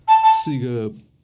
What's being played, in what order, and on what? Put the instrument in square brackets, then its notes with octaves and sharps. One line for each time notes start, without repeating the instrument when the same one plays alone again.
[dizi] A5
A5